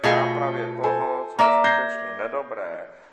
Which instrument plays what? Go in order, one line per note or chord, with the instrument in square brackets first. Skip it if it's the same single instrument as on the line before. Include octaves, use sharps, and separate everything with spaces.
[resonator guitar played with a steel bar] B2 A3 G#4 [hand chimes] F4 C#7 [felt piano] D#5 F5 G5
[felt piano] A4 C5 G#5
[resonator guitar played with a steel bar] A#3 D5 E5 [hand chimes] A#5
[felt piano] G6 A#6 C7 [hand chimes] G#6